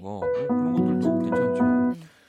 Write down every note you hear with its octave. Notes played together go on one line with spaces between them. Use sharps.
B4
B3
F#3
E4
B4
B3